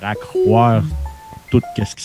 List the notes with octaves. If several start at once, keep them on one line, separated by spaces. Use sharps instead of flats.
B4
F#4
D#3
C#2
A5
C7
F5
A5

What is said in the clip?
à croire tout ce qui